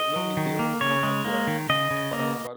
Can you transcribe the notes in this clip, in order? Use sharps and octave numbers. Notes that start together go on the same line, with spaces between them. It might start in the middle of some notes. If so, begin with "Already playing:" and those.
Already playing: D#5
F#3
D#3
A#3
C#3 C#5
G#3
A#3
D#3
C#3 D#5
C#3
A#3